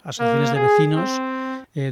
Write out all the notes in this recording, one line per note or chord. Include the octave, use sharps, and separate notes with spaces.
A#3
G#4
C4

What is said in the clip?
asociaciones de vecinos eh,